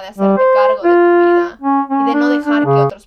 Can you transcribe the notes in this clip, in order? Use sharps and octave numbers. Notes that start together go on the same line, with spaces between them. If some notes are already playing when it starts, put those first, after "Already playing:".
G3
C5
F4
C#4
C#4
D4
D4
C#3